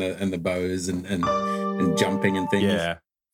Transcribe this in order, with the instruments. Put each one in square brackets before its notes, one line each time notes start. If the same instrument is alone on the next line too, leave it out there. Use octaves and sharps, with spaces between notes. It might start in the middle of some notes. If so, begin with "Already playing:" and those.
[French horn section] G3 A#4 [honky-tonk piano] D5 D6
[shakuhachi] A5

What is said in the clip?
the and the bows and and and jumping and things. Yeah.